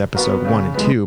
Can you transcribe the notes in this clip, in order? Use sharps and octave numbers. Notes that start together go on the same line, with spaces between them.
B3 F#4 A#4
C#3
G#3 B3